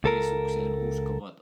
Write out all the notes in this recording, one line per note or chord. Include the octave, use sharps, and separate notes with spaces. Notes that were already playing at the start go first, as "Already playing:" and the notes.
C#2 A4 A#4